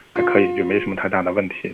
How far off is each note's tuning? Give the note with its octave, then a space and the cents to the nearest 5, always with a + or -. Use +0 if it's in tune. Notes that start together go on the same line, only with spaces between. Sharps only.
F4 +30